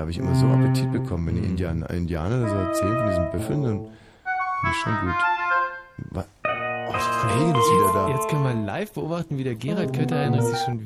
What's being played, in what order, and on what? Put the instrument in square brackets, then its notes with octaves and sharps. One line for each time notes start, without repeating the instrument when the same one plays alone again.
[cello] C3
[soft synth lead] E4 [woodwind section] D#5
[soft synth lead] A2
[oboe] F#5
C#6
E4
D#4
F4
A5
F4
C5
[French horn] A#2 [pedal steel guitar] D#5 F#5
[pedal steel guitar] E4 C5 D#5
[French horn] A#3
[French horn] A#4 [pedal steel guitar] C6
[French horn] A3
[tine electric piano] G#3
C3
B3
B3
A#2
A#4
G5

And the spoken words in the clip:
habe ich immer so Appetit bekommen. Wenn die Indianer, Indianer so erzählen von diesen Büffeln, dann finde ich schon gut. Oh, die Kollegin ist wieder jetzt, da. Jetzt können wir live beobachten, wie der Gerald Kötter-Heinrich sich schon